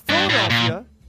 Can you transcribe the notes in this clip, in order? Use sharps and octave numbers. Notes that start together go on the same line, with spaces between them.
G2
A2
A#2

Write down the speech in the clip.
Philadelphia,